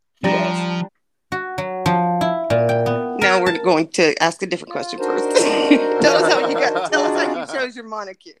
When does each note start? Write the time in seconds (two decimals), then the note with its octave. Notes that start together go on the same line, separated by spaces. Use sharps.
0.24 F3 G3 D4 C5 A#5
1.32 F#4
1.58 F#3
1.86 F3
2.21 E4
2.50 A#2
2.69 G5
2.86 B3
3.21 A#4
3.46 A5
4.69 F4
4.99 D4 D#4 F#4 A#4 C5
6.91 D4 D#4 F4 F#4 G#4 D5